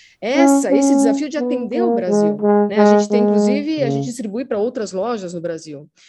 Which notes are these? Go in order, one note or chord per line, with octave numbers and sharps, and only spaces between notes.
C#4
C#4
B3
A#3
G#3
G#3
G#3
G#3
C#3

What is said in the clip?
essa, esse desafio de atender o Brasil, né? A gente tem, inclusive, a gente distribui para outras lojas no Brasil.